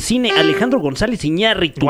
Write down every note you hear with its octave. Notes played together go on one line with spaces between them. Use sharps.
G4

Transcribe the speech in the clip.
cine, Alejandro González Iñárritu.